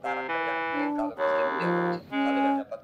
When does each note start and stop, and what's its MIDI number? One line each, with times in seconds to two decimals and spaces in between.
0.05 0.24 48
0.29 0.87 52
0.73 1.09 62
1.18 1.93 39
1.18 1.47 73
1.59 1.94 53
2.12 2.53 56
2.12 2.58 61